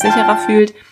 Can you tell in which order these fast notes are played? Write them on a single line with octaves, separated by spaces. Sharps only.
G5 A5 F4